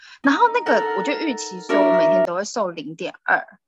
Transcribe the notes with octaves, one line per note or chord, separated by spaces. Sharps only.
D#4
A4 A#4 F#5
D4 E4 F#4 A#4 E5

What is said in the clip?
然后那个我就预期说，我每天都会瘦零点二，